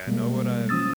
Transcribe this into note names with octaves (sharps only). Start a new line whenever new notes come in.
B2 G3 G#3 A#3
F3 C#4 D#6 E6 A6